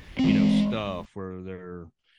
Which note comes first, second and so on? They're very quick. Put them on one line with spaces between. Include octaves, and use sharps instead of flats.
C4 E3 G#3